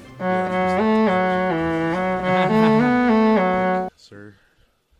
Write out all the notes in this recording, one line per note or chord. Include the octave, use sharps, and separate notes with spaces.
F#3
F#3
A3
F#3
E3
F#3
F#3
A3
B3
A3
F#3